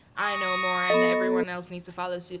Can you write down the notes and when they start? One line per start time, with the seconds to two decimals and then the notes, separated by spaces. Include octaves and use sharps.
0.19 A#5 C#6 D#6
0.90 B3 A4 D#5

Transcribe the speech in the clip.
I know more, and everyone else needs to follow suit.